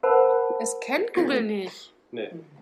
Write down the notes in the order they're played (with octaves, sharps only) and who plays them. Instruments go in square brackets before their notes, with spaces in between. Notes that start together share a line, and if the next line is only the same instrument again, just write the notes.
[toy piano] A#4 C5 F#5 A5 B5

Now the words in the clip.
Es kennt Google nicht. Nee.